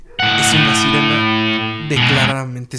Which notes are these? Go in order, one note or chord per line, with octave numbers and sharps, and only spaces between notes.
A2 F#5
A2
B2 G#3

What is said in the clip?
es una sirena declaradamente.